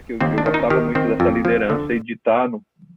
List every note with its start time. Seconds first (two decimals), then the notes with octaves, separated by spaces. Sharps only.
0.21 D#2 C4
0.38 D4
0.46 D#3
0.54 D#4
0.70 D#3 G4
0.95 D#3 C4
1.20 F2
1.45 F3
1.70 D3